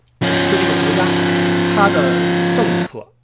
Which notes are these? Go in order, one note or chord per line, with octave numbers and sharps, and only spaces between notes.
F3 C#4